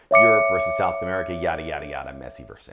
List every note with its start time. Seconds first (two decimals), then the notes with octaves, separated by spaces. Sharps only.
0.11 C#5 E5 D6 C#7